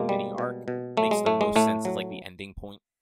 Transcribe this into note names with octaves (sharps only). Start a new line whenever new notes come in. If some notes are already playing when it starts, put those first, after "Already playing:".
Already playing: B2 G#3 A#3
G3
B2
B2
F#3 A3
G#3
A2 A3
G#3
A2 A3
F#3